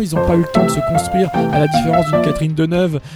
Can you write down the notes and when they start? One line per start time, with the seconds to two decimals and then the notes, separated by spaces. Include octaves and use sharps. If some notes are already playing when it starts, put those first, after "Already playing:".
0.16 F2 C5
0.55 C3 E3 A3 E5
0.94 F2 F5
1.34 C3 E3 A3 G5
1.53 G5
1.74 A#2 F5
1.93 E5
2.12 F3 A#3 D5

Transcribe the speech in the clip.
Ils ont pas eu le temps de se construire, à la différence d'une Catherine Deneuve